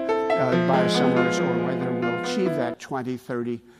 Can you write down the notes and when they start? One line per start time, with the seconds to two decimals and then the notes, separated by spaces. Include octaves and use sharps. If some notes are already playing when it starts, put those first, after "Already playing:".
Already playing: C4 E4
0.09 A4
0.30 E5
0.52 F3
0.73 G#3
0.94 B3
1.16 F4
1.38 F3
1.59 G#3
1.81 B3
2.02 F4
2.24 B3
2.46 E4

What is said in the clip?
biosimilars or whether we'll achieve that 20, 30